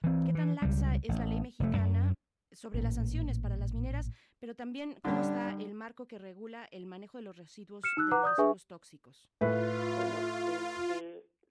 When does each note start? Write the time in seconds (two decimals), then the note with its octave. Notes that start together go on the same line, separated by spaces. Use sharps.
0.04 E3 C4
0.35 E3
0.62 C#2 G3
1.09 A1
1.60 F1 A3
1.78 F#2
2.74 A1 A#2
5.04 D3 G3 C#4 D4
7.84 F6 C#7 E7
7.97 D#4 E6 F#6
8.11 B4 F#5 A#5 D6 F#6
8.23 D5 D#6 G6
8.38 D4 G#4 B4 E5 G#5 C#6
9.41 A2 F4 B4